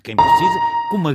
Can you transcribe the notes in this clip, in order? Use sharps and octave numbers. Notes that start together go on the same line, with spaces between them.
A#5